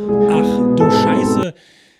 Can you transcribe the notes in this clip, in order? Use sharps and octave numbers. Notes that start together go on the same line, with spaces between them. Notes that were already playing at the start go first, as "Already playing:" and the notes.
Already playing: G#3
C2 G#4
B3
B2
G#2 A4
C4